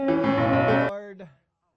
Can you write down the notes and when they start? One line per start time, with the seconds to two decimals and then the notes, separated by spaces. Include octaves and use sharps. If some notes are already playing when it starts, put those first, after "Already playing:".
Already playing: C#4
0.08 E3
0.24 A2
0.38 B1
0.53 B1
0.68 A3